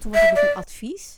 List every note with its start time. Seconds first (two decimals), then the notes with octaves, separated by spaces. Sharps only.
0.14 E5
0.36 D5